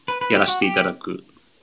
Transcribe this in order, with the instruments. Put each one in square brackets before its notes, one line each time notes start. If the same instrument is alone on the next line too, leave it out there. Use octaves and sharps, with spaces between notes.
[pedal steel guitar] B4
B4
G4
F#4
G4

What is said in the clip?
やらせていただく